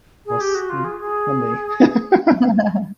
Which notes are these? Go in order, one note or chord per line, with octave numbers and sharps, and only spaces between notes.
G#4
G4
F#4
F4
G#4
G#4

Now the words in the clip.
Nossa, amém.